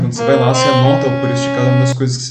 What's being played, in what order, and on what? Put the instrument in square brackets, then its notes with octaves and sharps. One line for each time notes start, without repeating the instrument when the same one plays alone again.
[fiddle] A#3
C4
C#4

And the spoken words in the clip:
quando você vai lá, você anota o preço de cada uma das coisas que você